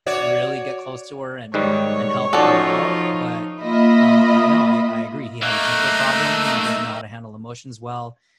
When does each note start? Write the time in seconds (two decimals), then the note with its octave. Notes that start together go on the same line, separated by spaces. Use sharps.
0.06 F#4 C#5 D5
1.54 G#2 D#3 G3 C#5
2.33 F3 C#4 D#4 F4 F#4 A4 D5
3.61 A#3 F4 D#5 E5 B5
5.42 A3 A#3 D#4 E5 F#6